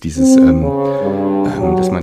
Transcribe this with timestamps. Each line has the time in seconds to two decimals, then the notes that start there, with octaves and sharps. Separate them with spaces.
0.17 C4
0.61 C#3
1.01 G2
1.57 F#3